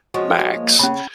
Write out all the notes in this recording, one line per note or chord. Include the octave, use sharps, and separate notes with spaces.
F3 G#3 F#4 C#5
A#3
C#3 C#4 B5